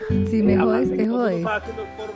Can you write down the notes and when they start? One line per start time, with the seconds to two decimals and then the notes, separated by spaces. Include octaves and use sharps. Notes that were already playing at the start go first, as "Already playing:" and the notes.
Already playing: A4
0.09 F#2 D3 G3 B3
0.45 G2 F#3 B3 F#4
0.85 F#3 C#4